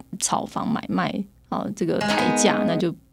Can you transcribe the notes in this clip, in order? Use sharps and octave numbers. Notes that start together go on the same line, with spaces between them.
G#3
D#4
B3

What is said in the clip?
炒房买卖，好，这个抬价，那就